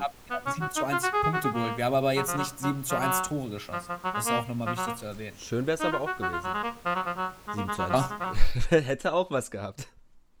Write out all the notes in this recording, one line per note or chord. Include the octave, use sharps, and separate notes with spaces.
B3
C#4
F#4
D#4
F4
F#4
G#4
G#4
F#4
G#4
A#3
F#3
F3
F#3
F#3
F3
F#3
F3
F3
F#3
G#3
A#3
F3
F#3
A#3
D#4
F4
F#4
F#4
F4
F#3
G#3
A#3
F3
F#3
F3
F#3
G#3
A#3
G#3
F#3
F3
F#3
G#3
F3
F#3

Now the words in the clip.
haben wir 7 zu 1 Punkte geholt. Wir haben aber jetzt nicht 7 zu 1 Tore geschossen. Das ist auch nochmal wichtig zu erwähnen. Schön wäre es aber auch gewesen. 7 zu 1. Ah. Hätte auch was gehabt.